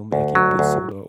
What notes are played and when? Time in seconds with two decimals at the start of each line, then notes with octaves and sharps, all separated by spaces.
0.12 D2
0.35 F#3
0.59 D2